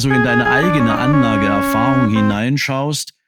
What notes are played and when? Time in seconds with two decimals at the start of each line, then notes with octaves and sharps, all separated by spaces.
0.10 G#4
0.28 G#4
0.45 G#4
0.63 D4
0.79 C#4
0.89 D#4
0.96 D4
1.13 C#4
2.16 C4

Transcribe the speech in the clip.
so in deine eigene Anlageerfahrung hineinschaust,